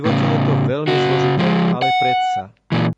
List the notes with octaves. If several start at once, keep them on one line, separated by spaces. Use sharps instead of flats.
A2 C#3
C#3 F#4
F3 G#3
F#5
A#2 E3